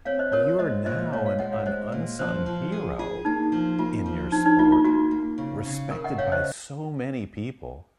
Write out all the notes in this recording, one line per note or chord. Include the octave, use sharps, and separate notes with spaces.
C4 C#5 F5
C5 D#5
F4 A#4 C#5
G#3 C5 D#5
A#2 C5 D#5
G#3 C#5 F5
C#5 F5
G#3 D#5 F#5
C#5 F5
G#3 C5 D#5
A#2
F3 C5
F3
G#4
F4 G#4
A#3 D#4
F3
A#3 F4
F3
F3 D#4
D#4
A#3 F4
F4
A#3 F#4
A#3
C#3
C#3
C#3 A#4
D#5 F#5
C#3 C#5 F5
C5 D#5